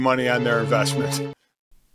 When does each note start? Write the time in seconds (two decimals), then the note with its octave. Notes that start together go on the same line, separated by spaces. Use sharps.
0.14 C#3 A4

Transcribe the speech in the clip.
money on their investment.